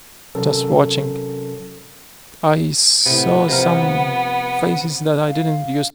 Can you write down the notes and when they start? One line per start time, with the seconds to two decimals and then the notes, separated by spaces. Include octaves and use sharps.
0.35 C3 F#3 C#4 A4 A#4
3.06 A2 C3 B3 F#5
3.48 C3 F3 A#4
5.27 F5